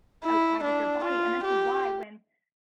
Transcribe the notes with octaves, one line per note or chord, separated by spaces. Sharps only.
E4
D4
F4
G4